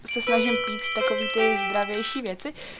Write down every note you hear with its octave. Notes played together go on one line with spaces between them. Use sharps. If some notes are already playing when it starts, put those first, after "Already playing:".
D7 F#7
B4 E6
B6 D7 G7
E6
B6 D7 G7
C5 E6
B6 E7 G7
G4 E6
B6 E7 G7
E6
G6 B6 F#7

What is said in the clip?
se snažím pít takový ty zdravější věci,